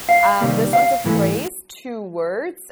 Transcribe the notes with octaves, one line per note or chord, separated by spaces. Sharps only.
F5
C3 D#3 G3 A#3
F5
G#2 E3 A3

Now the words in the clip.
Um, this one's a phrase, two words.